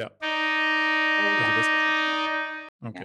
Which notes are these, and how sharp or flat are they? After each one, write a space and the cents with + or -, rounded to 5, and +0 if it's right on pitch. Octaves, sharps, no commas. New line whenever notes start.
D#4 +0 D5 +0